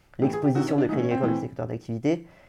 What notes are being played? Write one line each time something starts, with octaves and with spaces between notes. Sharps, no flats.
A2 E3 G4
G#4
G4
C3 D#3 F#4
C#4
D4
A2 E3 D#4
C#4
C4
A2 E3